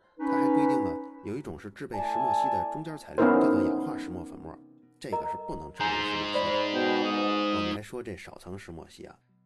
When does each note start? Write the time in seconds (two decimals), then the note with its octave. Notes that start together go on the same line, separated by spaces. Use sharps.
0.19 C#4 D#4 B4
1.94 A3 E4 D5 G#5 A5
3.18 B3 C#4 D#4 E4 A#4 C5
5.12 A#4 D#5 A#5
5.80 G#3 D#4 G#5 A#5 C6 G6
6.34 C5 D5 B5
6.73 B2 G5
7.05 G#2 D#6